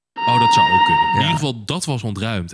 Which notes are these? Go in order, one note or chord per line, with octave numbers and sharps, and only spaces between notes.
A#5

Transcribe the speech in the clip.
Oh, dat zou ook kunnen. Ja. In ieder geval, dat was ontruimd.